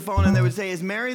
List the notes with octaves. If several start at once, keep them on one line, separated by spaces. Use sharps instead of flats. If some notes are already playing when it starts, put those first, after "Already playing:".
F2
G3
B2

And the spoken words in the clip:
phone, and they would say, Is Mary